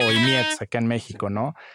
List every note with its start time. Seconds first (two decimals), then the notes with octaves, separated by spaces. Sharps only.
0.01 G#4
0.09 C#4
0.16 E4
0.23 D#4